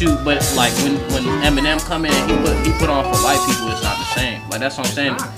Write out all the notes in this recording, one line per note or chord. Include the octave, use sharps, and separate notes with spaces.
E5 D#6
A#4 C#5 D#5 F#5 G5
C3 F3 B3 F4
E2 D#3 D4 E4 G4 B4 A#5 A6
C#2 B2 F#3 A4
D3 B3 C4 G#4
A1
F#3
F#4
A5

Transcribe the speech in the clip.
you but like when when Eminem come in and he put he put on for white people, it's not the same. Like that's what I'm saying,